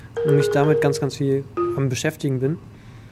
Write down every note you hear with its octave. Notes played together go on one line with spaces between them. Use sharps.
A#4
G#4
G#4
G#4
A#4
F4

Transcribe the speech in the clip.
und mich damit ganz, ganz viel am Beschäftigen bin.